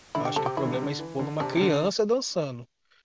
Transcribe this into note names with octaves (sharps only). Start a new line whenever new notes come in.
D3 E4
G4
C3 A4
G4
E3 E4
D3
C3
D3
E3
D3
C3 D4
C3
D3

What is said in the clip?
Eu acho que o problema é expor uma criança dançando.